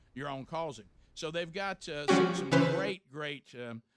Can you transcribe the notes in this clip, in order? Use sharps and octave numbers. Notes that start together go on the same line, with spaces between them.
F3 G3 C#4 F#4 G4
C#3 E3 C#4 B4 C5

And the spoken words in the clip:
your own causing. So they've got uh, some some great great um,